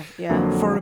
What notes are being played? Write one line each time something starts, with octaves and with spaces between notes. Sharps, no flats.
F2 D3 F#3 A#3 D4